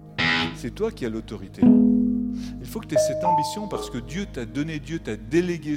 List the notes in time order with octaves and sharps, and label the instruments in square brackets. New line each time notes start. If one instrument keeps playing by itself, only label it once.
[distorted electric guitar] E2
[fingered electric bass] G#3 B3
[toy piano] D#5
A5
G#4